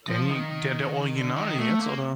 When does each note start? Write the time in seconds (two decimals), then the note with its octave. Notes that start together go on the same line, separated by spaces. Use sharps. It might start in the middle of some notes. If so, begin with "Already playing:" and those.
0.09 F3
0.30 D#3
1.16 D3
1.36 D#3
1.58 A3
1.79 A#3